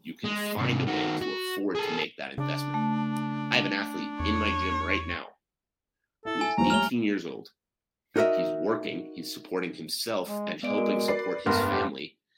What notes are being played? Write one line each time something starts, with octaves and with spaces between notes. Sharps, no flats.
G#3
G#2 C3
D#3 F#4
F#4
G#4 A4
C#3 D4
A3
E2 C#5
E4 A4
G#5
D#2 F3 A#5
G3 A3 C#5 F6 F7 G7
D#4 F#4 A#4 D#5 E5
G#3
G#3 B3 D5 D7
F#4 A#4
B4 D5 C7
F1 G2 B3 A#4 B4 F#5 C6
G4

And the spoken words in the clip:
You can find a way to afford to make that investment. I have an athlete in my gym right now who is 18 years old He's working, he's supporting himself and helping support his family.